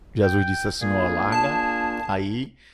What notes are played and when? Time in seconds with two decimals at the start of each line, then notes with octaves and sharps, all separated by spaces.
0.23 G5
0.82 A#3 D4 F4 G#4
1.32 A5